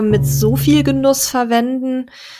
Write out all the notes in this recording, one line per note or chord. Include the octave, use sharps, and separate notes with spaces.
C#2 A#2 C#3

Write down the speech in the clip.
mit so viel Genuss verwenden.